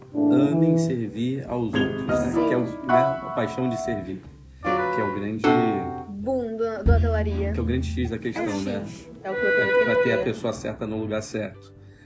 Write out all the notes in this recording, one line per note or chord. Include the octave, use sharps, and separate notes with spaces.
E2 A2 A#3 D4
E3
G#1 C3 G#3 G#6 F7 G7
G1 D#2 B3 D#5 F6
D#4 E4 D5 B5
E5 F#5 B5 C#6 F#6
F#3 F4 D5
B4
C3 D4 F#4 A4
E2 A3
B4